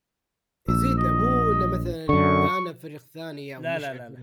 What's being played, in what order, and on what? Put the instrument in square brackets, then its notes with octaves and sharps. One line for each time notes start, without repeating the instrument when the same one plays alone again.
[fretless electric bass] A#1 [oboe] E6
[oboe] D#5
[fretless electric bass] F#2 D3 [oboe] C#6